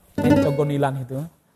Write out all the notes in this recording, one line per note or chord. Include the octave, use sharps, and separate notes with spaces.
D4
B3
D4
C#4
C#5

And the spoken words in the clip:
Mencogonilan itu